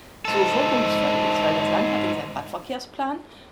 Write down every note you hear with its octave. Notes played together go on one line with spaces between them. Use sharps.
G#2 A4